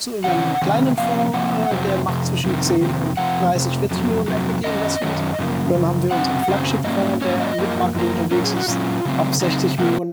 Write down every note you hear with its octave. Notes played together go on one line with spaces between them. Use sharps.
C3 D#3 C#4 F#5
C3 D#3 G#3 C#4
C3 F3 A#3 C#4 F5
C3 F3 A#3 F#5
F2 C3 F#3 C4
F2 C3
F2 C3 D#3
F2 C3 D#3
F2 C3 F3 F#5
F2 C3
F2 C3 F#3
F2 C3 F#3
F#2 D#3 F#3 C#4 D#5
F#2 D#3 F#3 C#4
F#2 C#3 F3 A#3
F#2 C#3
F#2 C#3 F#3 C4 F#5
F#2 C#3 F#3 C4
G#2 F#3 A#3 C#4 D#5
G#2 F#3 A#3 C#4 C#5
D#5
F#2 F3 A#3
F#2 F3 A#3
A#2 F#3 C#4 A#4
G#4
F#4
A#2 F#3 C#4 F4
C#3 F#3 C4
C#3 F#3 C4 D#4
C3 F3 A#3 F#4